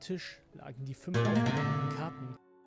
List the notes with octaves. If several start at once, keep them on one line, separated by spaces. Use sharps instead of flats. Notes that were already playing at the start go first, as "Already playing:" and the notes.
A#2
G#3
A#3
C3
D3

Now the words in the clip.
Tisch lagen die fünf aufgedeckten Karten,